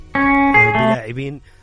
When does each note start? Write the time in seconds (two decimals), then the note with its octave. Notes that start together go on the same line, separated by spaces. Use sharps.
0.15 C#4
0.54 G#4
0.75 A3